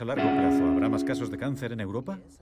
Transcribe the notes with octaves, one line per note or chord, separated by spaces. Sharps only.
C#4 F4 G#4 E5 F#5